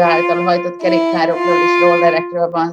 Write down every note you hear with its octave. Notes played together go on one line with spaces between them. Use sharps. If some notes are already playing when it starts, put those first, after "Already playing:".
Already playing: F4
E4
F4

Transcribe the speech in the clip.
által hajtott kerékpárokról és rollerekről van